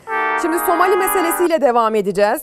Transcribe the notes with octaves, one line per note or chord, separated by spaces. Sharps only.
A#3 D#4 F#4 G4 A4
G#4
G3 B3 D4 G4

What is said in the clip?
Şimdi Somali meselesiyle devam edeceğiz.